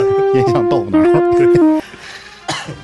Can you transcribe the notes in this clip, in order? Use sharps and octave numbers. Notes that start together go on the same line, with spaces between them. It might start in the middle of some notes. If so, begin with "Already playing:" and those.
Already playing: G4
F4
D#4
F4
D#4